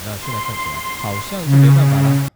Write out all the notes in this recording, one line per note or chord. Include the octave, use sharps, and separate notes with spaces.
C6
C#3